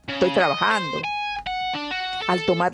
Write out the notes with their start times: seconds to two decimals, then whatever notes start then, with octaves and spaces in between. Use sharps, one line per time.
0.09 C#3
0.41 D#5
0.71 C5
1.04 G#5
1.47 F#5
1.74 D4
1.91 F#4
2.22 A4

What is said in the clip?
estoy trabajando. Al tomar